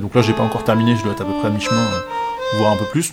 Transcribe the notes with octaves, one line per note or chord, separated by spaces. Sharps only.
A3 G#4
E4
D4
C5 E6
A#4
C5